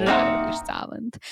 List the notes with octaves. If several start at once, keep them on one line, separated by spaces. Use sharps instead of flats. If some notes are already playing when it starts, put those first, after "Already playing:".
A#3 C4 D#4 E5 F#5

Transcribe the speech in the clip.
Rakesh Sawant.